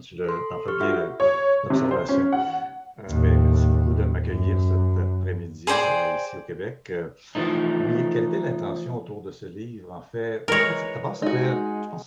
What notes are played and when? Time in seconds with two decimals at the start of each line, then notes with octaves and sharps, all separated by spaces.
0.24 A4 C6
0.68 G4 C#6 F6
0.80 D4 F4 F#4 A4 E5 F#5
1.20 C#5
1.70 C3
1.91 C5
2.09 C#4
2.33 F#5
3.08 D#2 A2
4.26 F#2
5.67 G#4 C5 D5 G5
7.35 E3 F3 A3 D#4
10.48 E3 G#3 A#4 C#5
11.22 G#3 D#4 F#4